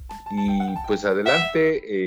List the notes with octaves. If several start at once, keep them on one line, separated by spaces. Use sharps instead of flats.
A5
A5
A5
G5
F#5
G5
A5
G5
E5 F#5
F#5
E5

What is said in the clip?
Y pues adelante,